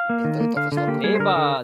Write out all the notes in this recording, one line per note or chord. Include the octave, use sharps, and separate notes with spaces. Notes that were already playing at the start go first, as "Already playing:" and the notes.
Already playing: F5
A#3
D#3
A#3
D3 F5
D3
F4
A#3 G4
G3 G#4
C5
D3 A#4
D3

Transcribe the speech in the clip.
Inte utanför Stockholm. Det är bara,